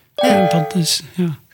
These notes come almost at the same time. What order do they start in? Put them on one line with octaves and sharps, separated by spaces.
D5 G5 F5 A4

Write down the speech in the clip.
ja. Ja, dat is, ja.